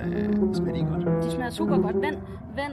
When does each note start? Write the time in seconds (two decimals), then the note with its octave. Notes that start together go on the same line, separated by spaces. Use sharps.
0.02 F3
0.15 G#3
0.27 G#3
0.41 F#3
0.54 F3
0.68 E3
0.80 D#3
0.94 F3
1.06 E3
1.58 G#3
1.67 F3
1.76 F#3
1.93 G3